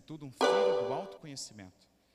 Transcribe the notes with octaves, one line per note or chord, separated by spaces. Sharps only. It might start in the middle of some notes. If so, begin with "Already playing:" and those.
G4 B4 D5